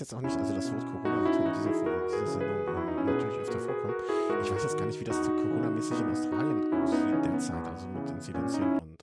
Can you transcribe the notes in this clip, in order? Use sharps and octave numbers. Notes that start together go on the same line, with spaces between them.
E2 C#4 E4
B2
F#2 D#4 F#4
C#4 E4
E3 D#4 F#4
E4 G#4
E2 F#4 A#4
G#4 B4
C#3 E3
G#4 B4
E2 F#4
E4
D#4
C#4 E4
B2 G#4 B4
A#2 F#4 A#4
G#4 B4
F#4 A#4
E4 G#4
G#2 F#4 A#4
F#4 A#4
D#3
E2 D#4 F#4
C#3 E3
A#2 B3 D#4
D#4 F#4
E2 C#4 E4
B3 D#4
C#3 E3 C#4
B3
E2
C#3 E3
A#2 C#4
D#4
C#4 E4